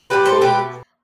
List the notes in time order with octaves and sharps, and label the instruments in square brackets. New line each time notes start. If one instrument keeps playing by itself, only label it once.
[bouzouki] A2 G3 G4 B4
A4 C5
B2 A3 G4 B4